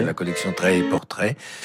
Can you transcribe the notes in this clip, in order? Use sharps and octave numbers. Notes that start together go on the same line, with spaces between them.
F4 A4 B4 C5 D#5
A3 C#4 A4 A#4 C#5